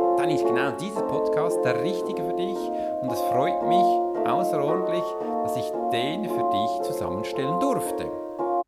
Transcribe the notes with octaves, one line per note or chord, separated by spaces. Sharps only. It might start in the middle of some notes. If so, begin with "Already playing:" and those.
Already playing: F3 A3 C#4 F4 A4 C5 F5
A3 C#4 F#4
A3 C4 D#4 A4
F3 C4 D#4
F3 C4 F#4
A#3 D#4 A#4
C#4 F4 C5 D#5
A#3 F4 A#4
A3 D#4 A#4 F5
D#4 F#4 A4 D#5
A#3 D#4 A4
A#3 C#4 F4
F#3 A3 C#4 F4
C#4 A4 C5
C4 F4 A4
D#4 A#4 C#5
C#4 F4 A#4